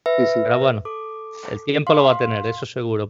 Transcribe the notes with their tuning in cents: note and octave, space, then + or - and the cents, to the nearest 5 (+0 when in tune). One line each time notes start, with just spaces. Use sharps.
B4 +10 E5 +0
A4 +0 D6 +0
F5 +15 C6 +10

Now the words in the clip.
sí, sí. Pero bueno, el tiempo lo va a tener, eso seguro.